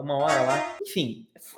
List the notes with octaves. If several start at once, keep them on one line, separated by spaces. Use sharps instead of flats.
F5
C#4 D#4 E5
D#4 F4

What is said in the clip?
uma hora lá. Enfim,